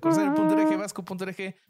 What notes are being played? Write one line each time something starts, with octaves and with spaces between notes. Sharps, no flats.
E4
D#4
C#4
D#4